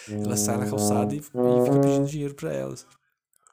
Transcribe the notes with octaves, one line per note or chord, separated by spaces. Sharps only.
G#2
G#2
B2
C#3